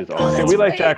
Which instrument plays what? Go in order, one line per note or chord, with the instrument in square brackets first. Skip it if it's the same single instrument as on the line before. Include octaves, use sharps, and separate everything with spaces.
[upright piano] D#2 C5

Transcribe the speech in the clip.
is Oh. Yeah, that's we like right.